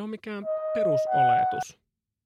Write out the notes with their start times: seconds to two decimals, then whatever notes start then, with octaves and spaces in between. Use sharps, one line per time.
0.44 D#5
1.09 F#5